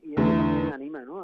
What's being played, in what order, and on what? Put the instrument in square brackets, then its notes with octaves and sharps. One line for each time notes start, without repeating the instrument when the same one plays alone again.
[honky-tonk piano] E2 D3 A3 E4